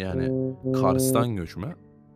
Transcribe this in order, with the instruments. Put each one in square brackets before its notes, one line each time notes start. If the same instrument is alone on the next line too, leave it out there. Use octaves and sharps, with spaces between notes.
[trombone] C3
C3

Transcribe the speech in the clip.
Yani Kars'tan göçme.